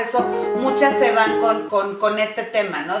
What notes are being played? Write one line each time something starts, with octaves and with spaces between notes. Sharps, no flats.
G#3 F#4
A#4
G#4
G#3
G#4
G#3 G#4
D#3 G#4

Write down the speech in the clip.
eso muchas se van con, con, este tema, ¿no?